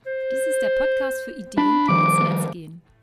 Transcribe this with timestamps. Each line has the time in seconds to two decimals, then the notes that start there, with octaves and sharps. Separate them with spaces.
0.06 C5
1.58 D4 B5
1.89 D#3 F3 G3 D6